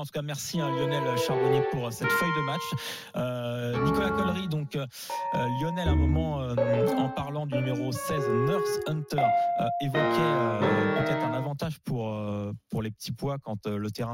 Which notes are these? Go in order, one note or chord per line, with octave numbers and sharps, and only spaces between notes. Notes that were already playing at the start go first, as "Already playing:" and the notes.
E4 A#4 B4
F#4 G4 A4 C#5
A#4 C6
C#2 F#2 C#4 F#4 A4 D5
C#5 A5 A#5
D#2 B3 D#4 C#7
C#5
A4
C4
D4
C#5
F#4 G#4
F5
A#2 D#5
D#3 G3 A4 C#5
E5